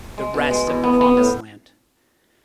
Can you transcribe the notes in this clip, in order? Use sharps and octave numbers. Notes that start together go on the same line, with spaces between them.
G#3
B2
G#3
E2
B3
B3
A2